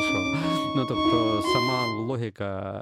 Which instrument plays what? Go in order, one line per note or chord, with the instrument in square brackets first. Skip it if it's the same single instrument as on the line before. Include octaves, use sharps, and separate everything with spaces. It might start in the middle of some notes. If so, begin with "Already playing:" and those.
Already playing: [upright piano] D#4 [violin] D6
[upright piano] C#4
C#4
[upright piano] D#4 [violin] C#6
[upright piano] D#4 [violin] C#6
[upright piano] E4
D#4
D#4
[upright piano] F#4 [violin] C6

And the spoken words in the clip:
що? Ну, тобто, сама логіка